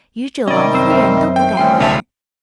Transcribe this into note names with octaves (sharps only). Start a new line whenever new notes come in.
C3 D#3 G3 C#4 D5 D#5
F#2 C4 C5
A#4 E5
D#3 G5
D2 G2 F3 C4 C#4 C6
B1 C#3 F4 E5 A5